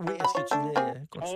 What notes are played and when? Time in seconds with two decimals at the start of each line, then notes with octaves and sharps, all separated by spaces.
0.07 E3
0.20 F#3 B5
0.35 F4 C#5
0.51 A3 D4
0.76 A#3 C4 G#4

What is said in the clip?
Oui, est-ce que tu voulais continuer?